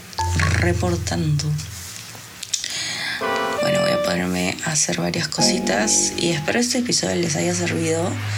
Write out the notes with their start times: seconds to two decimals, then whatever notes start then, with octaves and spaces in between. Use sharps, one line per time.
0.19 F2
0.42 A2
3.21 A3 A#3 C4 C#4 G4 B4
3.58 D5
5.38 G1 G3 A#3 F4 C5 D#5 G#5